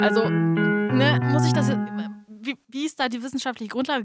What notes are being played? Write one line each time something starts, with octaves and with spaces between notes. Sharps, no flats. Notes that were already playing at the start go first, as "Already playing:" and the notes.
Already playing: G#3
E3
G#3
B2
B2
G#3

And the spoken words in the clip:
Also, ne, muss ich das jetzt, wie, wie ist da die wissenschaftliche Grundlage?